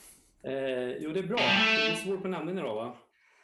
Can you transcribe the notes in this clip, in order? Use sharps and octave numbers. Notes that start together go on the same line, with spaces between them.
B2
G3
A3